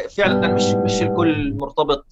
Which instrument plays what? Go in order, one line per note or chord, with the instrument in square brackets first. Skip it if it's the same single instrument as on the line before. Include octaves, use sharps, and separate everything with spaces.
[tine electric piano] G2 [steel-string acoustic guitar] B2 G3 B3
[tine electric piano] G#2
G#2
A2